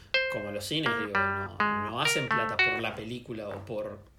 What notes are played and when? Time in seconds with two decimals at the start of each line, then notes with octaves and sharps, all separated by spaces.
0.14 C5
0.86 A#3
1.15 G3
1.60 G#3
2.05 A#4
2.31 A3
2.59 F#4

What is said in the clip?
como los cines, digo, no, no hacen plata por la película o por